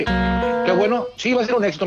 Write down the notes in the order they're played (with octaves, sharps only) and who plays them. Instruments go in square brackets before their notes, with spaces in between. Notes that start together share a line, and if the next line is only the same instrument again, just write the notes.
[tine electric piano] C2 F#3 [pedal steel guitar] A#3
[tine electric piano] B4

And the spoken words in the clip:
¿eh? Qué, qué bueno. Sí, va a ser un éxito.